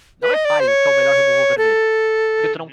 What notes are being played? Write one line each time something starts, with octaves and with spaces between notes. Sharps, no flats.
B4
D#5
D5
C5
C#5
A4